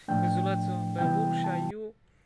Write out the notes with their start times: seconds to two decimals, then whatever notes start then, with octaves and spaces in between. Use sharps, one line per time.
0.08 A2 F3 A3 D4 G5
0.99 C3 E3 G3 B3 E4 G5
1.44 A5